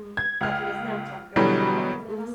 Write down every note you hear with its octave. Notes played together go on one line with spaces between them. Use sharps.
G#6
C#2 F6
B2 D3 E3 F#3 G3